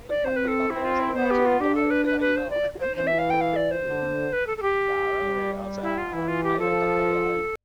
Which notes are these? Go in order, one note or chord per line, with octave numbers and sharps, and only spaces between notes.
D5
C4 C5
B4
A4
C4 E4
F4
E4
B3 C5
G4
F4
D4 G4
A4
B4
B4
B4
C5
D5
C5
E3 C5
E5
F5
G5
F5
D5
C5
D3
B4
A4
A4
G4
G3
E4
F4
E3 E4
F4
G4
F3 A4